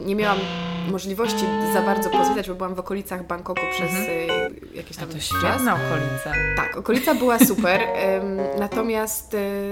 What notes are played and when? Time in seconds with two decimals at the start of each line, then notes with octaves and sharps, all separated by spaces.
0.22 F3 B4 F5
1.25 G#3 A4
2.13 C4 G#4
3.57 F#4 C5
4.29 F3 A4 C5 F#5
5.31 F#2 C#6 D#6 G6
5.76 C3 C#5 D#5 G#6
6.32 G1 A#4 B4 F#6 B6 D#7
7.74 F#3 A#3
8.38 C#3
8.72 F#3 C4